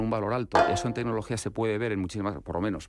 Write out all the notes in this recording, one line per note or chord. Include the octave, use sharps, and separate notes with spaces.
F3 F#3 F5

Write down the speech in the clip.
un valor alto. Eso en tecnología se puede ver en muchísimas, por lo menos.